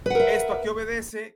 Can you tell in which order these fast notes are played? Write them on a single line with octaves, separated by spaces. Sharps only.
B4 F#5 A#4 E5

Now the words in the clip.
¿Esto a qué obedece?